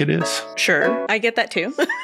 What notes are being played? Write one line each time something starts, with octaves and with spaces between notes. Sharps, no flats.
D#4 A4 C#5 E5
C#4 F#4 B4 E5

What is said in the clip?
it is. Sure, I get that too.